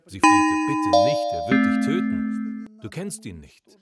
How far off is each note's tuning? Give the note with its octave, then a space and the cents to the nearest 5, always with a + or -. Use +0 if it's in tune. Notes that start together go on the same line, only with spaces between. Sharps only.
D#4 +0 G#5 -45 B5 +30
D5 +0 F5 +0
A3 -15 C4 +0